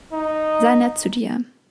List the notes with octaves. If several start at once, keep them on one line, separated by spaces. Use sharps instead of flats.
D#4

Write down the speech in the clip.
sei nett zu dir,